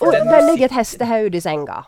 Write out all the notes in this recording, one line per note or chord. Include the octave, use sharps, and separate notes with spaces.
C#5
E5
D#5
E5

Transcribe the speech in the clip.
Og der det ligger et hestehode i senga.